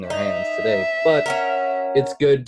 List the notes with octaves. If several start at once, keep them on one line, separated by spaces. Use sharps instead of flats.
D#4 E5
C#4 F#4 A#4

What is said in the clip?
their hands today, but it's good